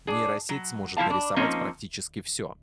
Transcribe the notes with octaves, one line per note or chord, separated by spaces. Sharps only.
D4 G#4
F#3
F3 E4 F5 A5
D4
F3 A#3 C4 C#4 D#4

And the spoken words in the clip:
Нейросеть сможет нарисовать практически все.